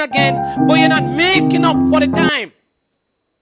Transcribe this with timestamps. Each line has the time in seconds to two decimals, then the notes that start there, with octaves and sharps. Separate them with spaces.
0.11 G5
0.17 C#2 F5
0.37 G5
0.56 C3 D#3 G5
0.77 G5
0.96 C#2
1.35 C3 D#3
1.74 F2
2.13 C3 F3 G#3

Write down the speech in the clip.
again, but you're not making up for the time.